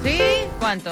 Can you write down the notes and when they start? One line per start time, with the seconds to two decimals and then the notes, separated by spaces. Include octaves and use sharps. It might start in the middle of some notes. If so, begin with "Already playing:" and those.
Already playing: C3 E3 B3
0.20 A4 C5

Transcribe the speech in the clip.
sí. ¿Cuánto?